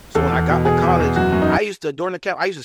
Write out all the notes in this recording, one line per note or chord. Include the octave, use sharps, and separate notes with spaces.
E2 A4
E2
B2
B2 G#4
E2
E2
F#2 F#4
F#2
D#4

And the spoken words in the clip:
So when I got to college, I used to during the camp, I used to